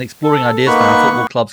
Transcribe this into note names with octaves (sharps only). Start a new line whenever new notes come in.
A4
A#3 B3 D#4 B5 C#6 F#6